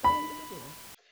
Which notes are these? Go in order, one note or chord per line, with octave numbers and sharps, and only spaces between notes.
B5